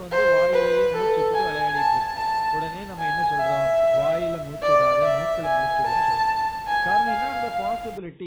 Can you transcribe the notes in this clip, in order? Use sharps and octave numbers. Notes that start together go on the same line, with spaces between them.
C5
B4
A4
G#5
A5
A5
G#5
E5
D5
E5
G#5
A5
G#5
F5